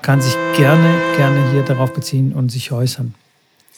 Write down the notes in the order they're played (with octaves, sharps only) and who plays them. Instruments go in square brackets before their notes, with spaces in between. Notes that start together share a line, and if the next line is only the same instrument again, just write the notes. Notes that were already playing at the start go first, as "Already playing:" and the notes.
[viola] E3 C5